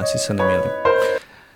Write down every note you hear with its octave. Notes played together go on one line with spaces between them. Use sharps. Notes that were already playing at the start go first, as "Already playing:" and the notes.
Already playing: C#5 D#5
B4 C#5
A#4 C5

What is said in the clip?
jestli se nemýlím.